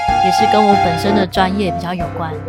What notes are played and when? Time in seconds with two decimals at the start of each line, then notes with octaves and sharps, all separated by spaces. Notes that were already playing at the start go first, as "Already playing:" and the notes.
Already playing: F5 G#5
1.05 F3 A3 D4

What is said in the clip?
也是跟我本身的专业比较有关。